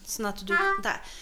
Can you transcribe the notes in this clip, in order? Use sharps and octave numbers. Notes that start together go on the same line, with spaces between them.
F4
G4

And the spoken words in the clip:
sånn at du, det